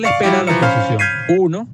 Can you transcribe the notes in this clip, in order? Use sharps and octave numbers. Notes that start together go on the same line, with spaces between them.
D5 F5 C#6 C#7
F#3 G3 E4 G4
E3 F3 A#5 C#7
C#4 C5 F5 B5 F6
F6 G6 G#6 B6 C7 D#7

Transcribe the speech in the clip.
le espera a la oposición? Uno,